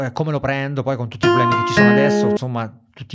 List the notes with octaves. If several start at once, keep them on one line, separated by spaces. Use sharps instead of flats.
F4
F5
G#3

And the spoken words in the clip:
eh, come lo prendo, poi con tutti i problemi che ci sono adesso, insomma tutti